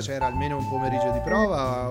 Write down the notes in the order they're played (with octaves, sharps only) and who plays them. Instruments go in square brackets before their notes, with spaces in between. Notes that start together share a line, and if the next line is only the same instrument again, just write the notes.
[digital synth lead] A5
[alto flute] G5
D5
[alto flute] A3 [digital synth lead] A#6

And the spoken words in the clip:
c'era almeno un pomeriggio di prova?